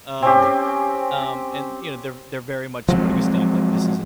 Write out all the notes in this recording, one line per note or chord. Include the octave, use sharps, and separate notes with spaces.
C4 C#4 G4
F3 F#3 G#3 C4